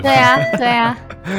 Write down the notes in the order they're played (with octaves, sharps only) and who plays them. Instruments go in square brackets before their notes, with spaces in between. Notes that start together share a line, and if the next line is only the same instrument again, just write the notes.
[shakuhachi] E5